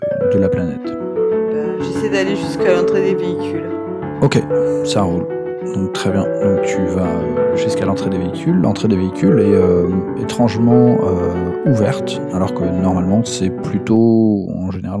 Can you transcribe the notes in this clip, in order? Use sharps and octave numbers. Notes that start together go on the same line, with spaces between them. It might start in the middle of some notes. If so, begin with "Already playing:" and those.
D5
C#5
B3 B4
B3
B3
B3
E4
F#3
F#3 A4
A3
A3
F#3
C#2
C#2
C#3
E3
D2
A3 A4
G4
C#4 A4
D3
F#3
G2
G2
E4
E4
F#3
D2
D2
D2
D3 B4
D4
D3
E3
E3
F#4
F#4
F#3
F#3
G4
E3 C#5
B4
E3 C#5
G3 B4
G4
D4
F#3
A3
B2
A3 B4
E3
G2
C#3
G3
C#3
E3
G2
G2
F#3
F#3
D4
B4
F#4 A4
D4
A4
E3 G4
B2
G4
G3
C#2
A3
E2
F#3
A3 A4
A3
F#3
A3
F#4
F#4
B2 C#5
G3
B2
D3
F#3
B3
C#3 E5
G3
D2
B3
B2
B2
G3
B2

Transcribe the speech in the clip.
de la planète. Bah, j'essaie d'aller jusqu'à l'entrée des véhicules. Ok, ça roule. Donc très bien. Donc tu vas euh, jusqu'à l'entrée des véhicules. L'entrée des véhicules est euh, étrangement euh, ouverte, alors que normalement c'est plutôt, en général,